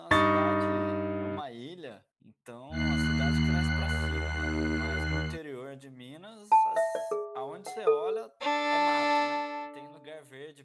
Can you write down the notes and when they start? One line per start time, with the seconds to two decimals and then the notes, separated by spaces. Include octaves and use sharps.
0.11 G2 D#4 C#6 A6
2.69 D#2 F#6 C7
6.52 A5
6.76 E5
6.95 D5
7.11 G#4
7.66 F#5
7.87 A4
8.41 D4 A4